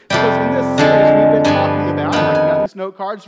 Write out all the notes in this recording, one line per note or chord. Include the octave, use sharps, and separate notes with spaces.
F2 C3 G3 G5
D3 F3 G#3
G2 F3 B3 G#5
F2 D#3 B3 G5
G#5